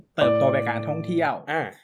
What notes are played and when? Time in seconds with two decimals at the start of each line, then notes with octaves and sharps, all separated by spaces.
0.21 A2 D5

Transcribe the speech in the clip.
เติบโตไปการท่องเที่ยวอ่า